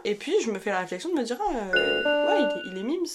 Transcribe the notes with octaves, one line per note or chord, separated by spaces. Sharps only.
D2 F#6 F7
D4